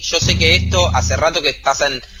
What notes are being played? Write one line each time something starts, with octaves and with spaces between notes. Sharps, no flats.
A1 E2 F#3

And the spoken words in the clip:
Yo sé que esto hace rato que pasa en,